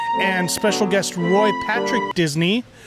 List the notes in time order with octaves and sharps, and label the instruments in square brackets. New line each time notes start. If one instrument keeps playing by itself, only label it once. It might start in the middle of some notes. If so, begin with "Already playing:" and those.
Already playing: [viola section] A#5
F#3 A3 C4
D3 F#3 B3 D4
F3 A3 C4 B5
D3 G3 A#3 D4 B5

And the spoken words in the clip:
and special guest Roy Patrick Disney,